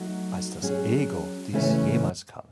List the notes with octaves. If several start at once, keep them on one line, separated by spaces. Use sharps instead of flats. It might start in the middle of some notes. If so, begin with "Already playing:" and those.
Already playing: F#3 A3 D#4
F#3 C#4 G#4
C#3 E3 A3 C#4